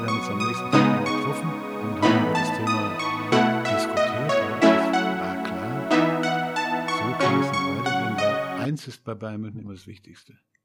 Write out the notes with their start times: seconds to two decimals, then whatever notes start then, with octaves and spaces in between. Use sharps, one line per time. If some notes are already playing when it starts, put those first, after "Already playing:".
Already playing: B2 F#3 B3 D#6
0.08 C#6
0.40 D#6
0.73 C#3 G#3 B3 D#4 D#6
1.06 C#6
2.03 A2 E3 B3 D#4 B5
2.35 A5
2.67 D#6
2.99 C#6
3.32 B2 A3 E4 F#5
3.65 E5
3.97 D#5
4.29 C#5
4.62 F#3 A3 C#4 E4 E5
4.93 F#5
5.91 E3 B3 D#4 E5
6.23 F#5
6.56 A5
6.88 C#6
7.20 C#3 F#3 C#4 C#6
7.53 C#6
7.86 F#5
8.18 D#5